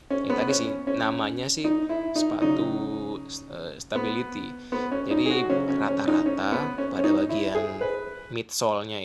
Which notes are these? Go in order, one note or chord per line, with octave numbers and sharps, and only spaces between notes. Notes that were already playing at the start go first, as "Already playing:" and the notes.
C#4
B3
C#4
C#4
D#4
E4
D#4
C#3 F#3 D#4
B3
B3
C#4
D#4
G#4
F#4
C#3 F#3 C#4
C#4
C#4
D#4
C#4
B3
C#4
C#4
D#4
E4
G#4
B4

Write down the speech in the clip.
ya tadi sih namanya sih sepatu uh, stability. Jadi rata-rata pada bagian midsole-nya